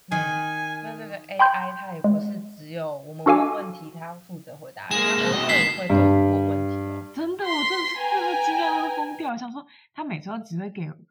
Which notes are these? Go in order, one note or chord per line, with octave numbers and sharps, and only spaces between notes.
D#3 G#5
G5 B5 C6 G6
G#3
D4 F#4 A4 F5 G#5 D6
G#3 A#3 G#4 E7
C2
D#2 B2 D#5
D2 G#3 B6 C7
G2
C6 B6
B4 G5 G#5 A#5